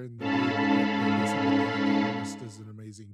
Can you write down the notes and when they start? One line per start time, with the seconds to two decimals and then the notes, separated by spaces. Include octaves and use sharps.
0.17 G#2 C#4 A4 F5 A5 B5